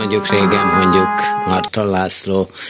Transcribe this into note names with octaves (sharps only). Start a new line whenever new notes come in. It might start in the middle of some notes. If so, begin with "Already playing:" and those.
Already playing: G3
G3 G#4
F#3
G3
G#3